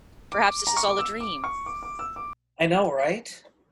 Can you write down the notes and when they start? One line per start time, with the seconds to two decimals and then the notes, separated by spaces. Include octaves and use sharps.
0.32 D6
0.67 A#5
0.77 C#6
0.88 D6
0.99 E6
1.20 D6
1.44 C#6
1.66 D6
1.83 D6
1.99 E6
2.16 D6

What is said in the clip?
Perhaps this is all a dream. I know, right?